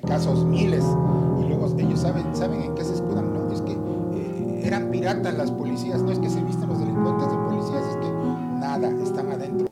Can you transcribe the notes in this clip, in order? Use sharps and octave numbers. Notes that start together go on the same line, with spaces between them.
E1
E1
E1
C#3
E1
E1
E1
D#2
C#4
A#3
A#3
F3
G#2
A#3
C#4
F3
G3
A#2
A#2
B1
G3
B3
B3
B1
E3
E3
A2
G#3
C#4
G#3
C#4
E3
B3
B3
B2
G3
G3
B2